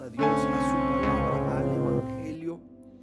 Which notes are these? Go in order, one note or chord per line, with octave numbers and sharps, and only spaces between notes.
C2 A2 D3 A3 C4 C#4 G#5
C#2